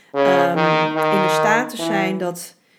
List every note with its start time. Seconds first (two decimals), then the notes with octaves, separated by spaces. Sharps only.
0.14 C#3
0.55 D#3
0.96 D#3
1.79 E3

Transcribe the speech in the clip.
ehm, in een status zijn dat